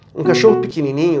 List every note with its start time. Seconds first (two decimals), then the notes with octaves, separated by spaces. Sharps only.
0.25 B2 F#4
0.48 F#4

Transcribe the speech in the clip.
um cachorro pequenininho